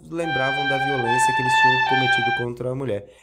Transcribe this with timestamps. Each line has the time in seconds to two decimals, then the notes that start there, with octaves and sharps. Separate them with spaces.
0.24 G5
1.06 A5
1.48 A5
1.89 G5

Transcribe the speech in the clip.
lembravam da violência que eles tinham cometido contra a mulher.